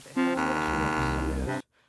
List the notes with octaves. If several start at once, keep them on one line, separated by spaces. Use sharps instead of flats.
F3 C4
D#2
C#2
C2
G2 C3